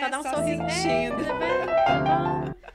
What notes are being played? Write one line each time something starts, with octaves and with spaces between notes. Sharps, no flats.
E2 B2 A3 E5
F5
E5
C2 B2 B3 D5
B4
B4
C5
E5
G5
D2 C3 F3 F5
G5
A5